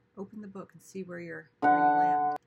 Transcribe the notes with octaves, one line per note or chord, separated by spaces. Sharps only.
D3 F#5